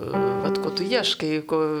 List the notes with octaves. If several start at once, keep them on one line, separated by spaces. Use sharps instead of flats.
G3
G3